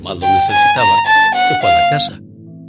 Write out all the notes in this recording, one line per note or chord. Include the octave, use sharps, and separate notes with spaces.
G5
G#5
A#5
A5
F#5
F5